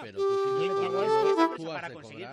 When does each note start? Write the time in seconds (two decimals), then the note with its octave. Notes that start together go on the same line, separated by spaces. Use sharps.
0.16 G4
1.03 A4
1.23 G4
1.36 E4